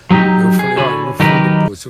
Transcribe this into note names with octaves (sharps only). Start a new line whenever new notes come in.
F#3 D#4 G4
G#4
D3 F#4 C#5 G#5 B5
D#3 F#3 D#4 G4 A#4 B4